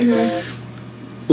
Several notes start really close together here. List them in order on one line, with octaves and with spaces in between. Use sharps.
C5 E4 F5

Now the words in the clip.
Mm-hmm.